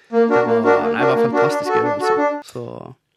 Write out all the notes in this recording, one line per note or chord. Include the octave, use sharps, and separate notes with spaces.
A#3
D4 F#4 A#4
A#3
D4 F#4 A#4
A#3
D4 F#4 A#4
A#3
D4 F#4 A#4
D4
F#4 A4
D4
F#4 A4
D4